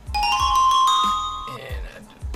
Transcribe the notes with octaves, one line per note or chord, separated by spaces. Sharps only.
G#5
A#5
C6
C#6
C6
C#6
D#6